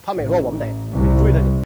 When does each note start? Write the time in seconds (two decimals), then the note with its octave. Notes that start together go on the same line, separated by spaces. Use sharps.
0.16 A1
0.92 C2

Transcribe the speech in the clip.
潘美说我们得得追他去。